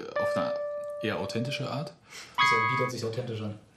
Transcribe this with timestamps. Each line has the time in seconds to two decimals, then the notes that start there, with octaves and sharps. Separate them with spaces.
0.16 D5
2.38 B5 C#6 D#6 G#6 C7 C#7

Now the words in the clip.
auf eine eher authentische Art. Also er bietet sich authentisch an.